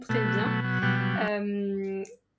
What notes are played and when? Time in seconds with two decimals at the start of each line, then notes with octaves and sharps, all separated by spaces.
0.09 B2 A3
0.28 F#3
0.46 B2
0.64 F#3
0.82 B2 G3
1.00 F#3